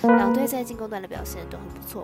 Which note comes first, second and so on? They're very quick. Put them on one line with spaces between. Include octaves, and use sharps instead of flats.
A#3 B4 A#4